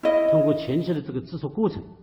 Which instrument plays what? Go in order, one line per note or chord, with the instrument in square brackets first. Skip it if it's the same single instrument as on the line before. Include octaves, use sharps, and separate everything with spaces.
[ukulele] E4 D#5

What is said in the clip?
通过前期的这个制作过程